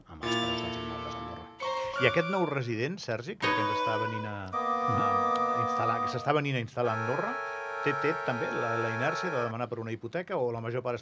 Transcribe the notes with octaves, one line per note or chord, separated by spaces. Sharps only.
A#2 E4 A6 F7
A4
C5 A#5 C#6 C#7
C#5 C#6 D6 F6 F#6
D#4 B4 C#5 D#5
A#3 B3 D#5 D6
A4 A#4 C#5 E5 G5 G#5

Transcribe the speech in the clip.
amb els preus dels immobles a Andorra. I aquest nou resident, Sergi, que, que ens està venint a, a, a instal·lar, que s'està venint a instal·lar a Andorra, té, té també la, la inèrcia de demanar per una hipoteca o la major part